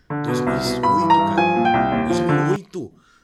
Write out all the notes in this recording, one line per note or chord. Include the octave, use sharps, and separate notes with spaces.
D3
B2
C2
B2
G2 B5
E3
A#5
G2
F3 G#5
A#2
G5
C2
D#2
F3
D3